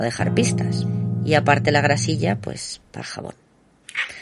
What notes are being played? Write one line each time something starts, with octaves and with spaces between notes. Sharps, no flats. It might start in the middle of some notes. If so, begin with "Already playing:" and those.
G2 A#2 F3 G#3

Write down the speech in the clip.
dejar pistas. Y aparte la grasilla, pues para jabón.